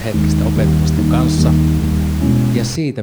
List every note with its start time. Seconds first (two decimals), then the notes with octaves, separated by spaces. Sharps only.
0.14 D#2 D#3 G#3
0.55 D#2 D#3 G3 A#3
0.96 D#2 D#3 G3 A#3
1.37 D#2 D#3 G3 A#3
1.79 D#2 D#3 G3 A#3
2.20 B2 G#3 C#4 E4